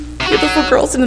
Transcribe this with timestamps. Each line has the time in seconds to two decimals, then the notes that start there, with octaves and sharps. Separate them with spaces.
0.21 C3
0.26 F#4
0.32 D3
0.38 F#3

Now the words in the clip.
beautiful girls into